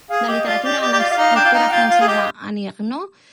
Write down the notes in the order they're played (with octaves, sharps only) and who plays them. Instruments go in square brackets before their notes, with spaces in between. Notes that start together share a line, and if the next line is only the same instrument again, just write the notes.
[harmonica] G#4 [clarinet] F5
[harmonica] G4 [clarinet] D#5
[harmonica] F4 [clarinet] D5
[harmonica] G4 [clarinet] D5
[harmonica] G4 [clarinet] D#5
[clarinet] D5
[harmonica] G4
F4
[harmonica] F4 [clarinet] F5
[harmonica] D#4
[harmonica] D4 [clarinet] G5
[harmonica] F4
[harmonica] D#4 [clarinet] F5
[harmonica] F4 [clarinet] G5
[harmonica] F4 [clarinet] F5
[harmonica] G#4
[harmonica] G4 [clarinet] D#5